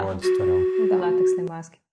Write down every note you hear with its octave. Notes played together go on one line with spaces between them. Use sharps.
F#4